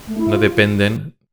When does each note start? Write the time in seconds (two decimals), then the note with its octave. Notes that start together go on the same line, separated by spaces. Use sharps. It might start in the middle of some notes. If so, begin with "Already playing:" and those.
0.07 A3
0.18 E4
0.29 F4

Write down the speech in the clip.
no dependen